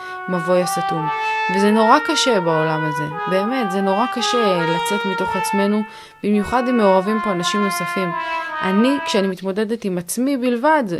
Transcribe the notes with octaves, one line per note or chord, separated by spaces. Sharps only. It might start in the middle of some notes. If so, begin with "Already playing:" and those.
Already playing: F#4
G4
A4
A#4
B4
G#4
G4
G4
G#4
A#4
A4
F#4
F4
F4
E4
D#4
E4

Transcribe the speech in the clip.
המבוי הסתום. וזה נורא קשה בעולם הזה, באמת, זה נורא קשה לצאת מתוך עצמנו, במיוחד אם מעורבים פה אנשים נוספים. אני, כשאני מתמודדת עם עצמי בלבד,